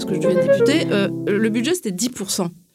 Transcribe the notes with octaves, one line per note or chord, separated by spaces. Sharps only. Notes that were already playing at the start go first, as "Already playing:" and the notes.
Already playing: F#3 A3 C4
D#3
G#3 C5
C5
C3
C#5
C3 A#4
E3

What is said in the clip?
ce que je devienne députée, euh, le budget, c'était 10%.